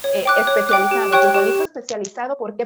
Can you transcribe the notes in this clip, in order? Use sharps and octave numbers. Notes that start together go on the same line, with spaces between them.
C#5
G5 D6 F#6
C#5
G5 D6 F#6
G4
C#5 G5 C#6 F#6
G4